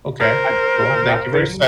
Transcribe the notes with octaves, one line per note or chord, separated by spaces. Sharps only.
A#4 C5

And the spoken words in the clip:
Okay. I- Cool. I'm Thank you for debating that.